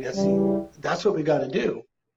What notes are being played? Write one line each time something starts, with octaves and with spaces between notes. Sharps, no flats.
C#2 C#3 E3 G3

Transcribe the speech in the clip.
That's the that's what we got to do.